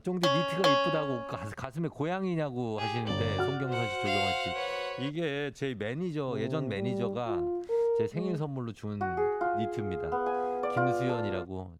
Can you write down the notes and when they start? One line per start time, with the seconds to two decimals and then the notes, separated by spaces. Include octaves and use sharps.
0.23 C#4
0.64 C#4
2.78 G4 G#4
3.07 G1 D5 F#7
3.39 F#4 F6
3.69 C5 F#5
4.05 F5
4.55 B4 C#5
6.28 C3
6.76 G3
7.27 F4
7.69 A#4
8.14 G#3
9.01 F#4
9.17 G#4
9.41 F4
10.12 B3
10.26 G#5
10.63 D5
10.77 F4
11.09 A4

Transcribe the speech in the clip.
쫑디 니트가 이쁘다고 가슴에 고양이냐고 하시는데 송경선 씨, 조경원 씨. 이게 제 매니저, 예전 매니저가 제 생일 선물로 준 니트입니다. 김수현이라고